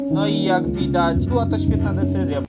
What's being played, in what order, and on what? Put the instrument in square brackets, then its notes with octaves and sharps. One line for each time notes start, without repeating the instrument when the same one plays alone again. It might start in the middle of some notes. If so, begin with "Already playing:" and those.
Already playing: [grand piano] C#4
D#3
A#3
F4
C#2
C#3
B3
F#2
C#3
D#4
F#2
C#3
C#4
B2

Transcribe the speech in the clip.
No i jak widać, była to świetna decyzja,